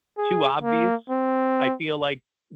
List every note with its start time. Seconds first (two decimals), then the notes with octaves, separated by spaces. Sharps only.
0.18 G#4
0.63 A#3
1.09 C4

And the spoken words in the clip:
too obvious I feel like